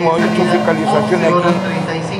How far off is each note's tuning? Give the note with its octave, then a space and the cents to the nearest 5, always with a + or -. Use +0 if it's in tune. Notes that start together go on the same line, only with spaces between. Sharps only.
A3 -45
F#3 +45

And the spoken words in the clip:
hemos hecho fiscalizaciones aquí